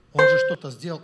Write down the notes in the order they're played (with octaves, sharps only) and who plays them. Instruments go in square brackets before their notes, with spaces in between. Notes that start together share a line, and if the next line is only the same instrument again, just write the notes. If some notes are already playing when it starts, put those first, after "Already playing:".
[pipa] C5